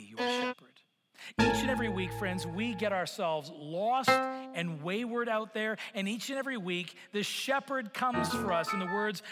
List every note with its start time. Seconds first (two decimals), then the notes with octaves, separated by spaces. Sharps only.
0.18 B3
1.38 G#1 A2 A#4 G#5 A5
4.08 C4 C5
8.14 F2 E3 D#5
8.30 F1 A#3 B4 D#6
8.48 D#5 A5
8.67 A4 D#6 E6 C#7
8.87 A5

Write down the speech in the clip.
your shepherd. Each and every week, friends, we get ourselves lost and wayward out there. And each and every week, the shepherd comes for us, in the words